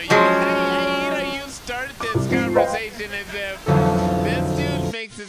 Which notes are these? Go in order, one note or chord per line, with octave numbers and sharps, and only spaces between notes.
F3 F#3 G#3 C#4
D6
C2
F2 G#2 C4 C7
B4 C5 D#5 F5 G5
E1 B1 F2 D3 A4